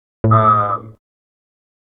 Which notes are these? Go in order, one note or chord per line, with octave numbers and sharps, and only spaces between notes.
A2